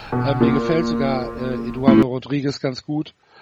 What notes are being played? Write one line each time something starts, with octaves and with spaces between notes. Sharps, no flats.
B2
A#2
A2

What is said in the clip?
Äh, mir gefällt sogar äh, Eduardo Rodriguez ganz gut